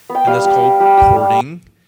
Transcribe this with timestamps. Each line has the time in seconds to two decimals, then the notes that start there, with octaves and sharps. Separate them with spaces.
0.10 B3
0.15 G5
0.27 G3 F5
0.44 G3
0.63 G3
0.80 G3
0.97 G3
1.16 G3